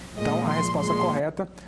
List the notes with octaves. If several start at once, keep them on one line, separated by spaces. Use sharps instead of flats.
A#2 F3 G#3 D#5
C6
A#2 G#3 C6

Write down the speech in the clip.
Então, a resposta correta